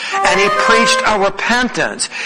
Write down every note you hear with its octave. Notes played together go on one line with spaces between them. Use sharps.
G4
D5
C6
D#5
C5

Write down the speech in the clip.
and he preached a repentance.